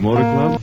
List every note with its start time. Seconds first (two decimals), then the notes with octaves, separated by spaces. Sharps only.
0.16 A#3